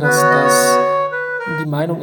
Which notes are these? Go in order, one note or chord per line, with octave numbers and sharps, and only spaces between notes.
B3 F#4 B4
C#5
D#5
C#5
B4
A#4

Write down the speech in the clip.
dass das die Meinung